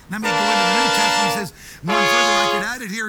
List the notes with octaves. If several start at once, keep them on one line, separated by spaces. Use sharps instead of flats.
A#3 D4 A#4 B4 F5 A5
F4 G#4 C#5